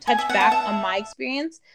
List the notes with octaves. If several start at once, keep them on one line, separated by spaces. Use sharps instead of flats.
G#5
E5
F#5
A5
E5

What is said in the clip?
to touch back on my experience.